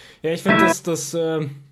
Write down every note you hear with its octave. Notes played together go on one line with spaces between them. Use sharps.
A3 E4 B4 E5